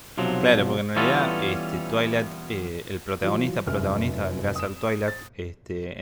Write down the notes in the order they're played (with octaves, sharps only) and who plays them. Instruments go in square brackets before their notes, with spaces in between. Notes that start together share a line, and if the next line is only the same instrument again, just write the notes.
[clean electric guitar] B1 C3 F3 F#3
E3 G3 B3 C#4 F4 A4
[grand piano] E3 F#3 F4
F1 F#2 F6
D#6 E7
A6